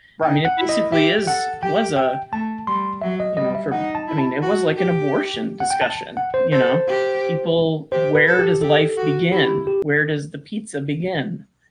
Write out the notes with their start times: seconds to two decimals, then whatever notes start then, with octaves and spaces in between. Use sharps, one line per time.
0.22 D#4 G5
0.45 F#5
0.57 E4
0.69 D#5
0.92 G4 E5
1.27 A4 F#5
1.62 G4 G5
1.96 G5
2.32 A3 A5
2.67 G3 C6
3.02 F#3 E5
3.20 D#5
3.37 G3 D#5
3.55 E5
3.72 D#4 F#5
3.95 A5
4.07 E4
4.18 A5
4.42 F#4
4.77 G4
5.60 F#5
5.70 G5
5.81 A5
6.17 F#5
6.34 C5
6.52 A4 C5
6.87 G4
7.92 G4 C5
8.15 B4
8.27 A4
8.39 G4
8.61 G4 A4
8.97 F#4
9.32 E4 G4
9.67 G4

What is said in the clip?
Right. I mean, it basically is was a, you know, for I mean, it was like an abortion discussion. You know, people, where does life begin? Where does the pizza begin?